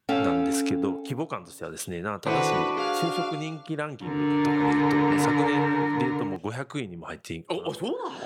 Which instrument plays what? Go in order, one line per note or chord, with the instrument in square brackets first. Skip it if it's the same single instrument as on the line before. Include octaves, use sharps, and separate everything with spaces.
[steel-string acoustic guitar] C#4 A4 F5 G5
[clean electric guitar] D#3 A4 F#5 [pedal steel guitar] D4 F#4 [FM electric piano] E4 C5 [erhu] B4
[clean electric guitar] G#4 [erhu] F5
[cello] D3 A#4